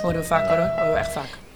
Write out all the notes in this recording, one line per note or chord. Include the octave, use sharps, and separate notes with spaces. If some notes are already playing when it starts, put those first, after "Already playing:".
Already playing: D#5
E5
E5
E5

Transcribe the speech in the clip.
Horen we vaak hoor, horen we echt vaak.